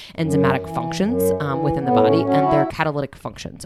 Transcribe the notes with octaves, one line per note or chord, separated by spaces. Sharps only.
F#2
E3
F#2
E3
A2 B3
C#4
F#3 C#4
E4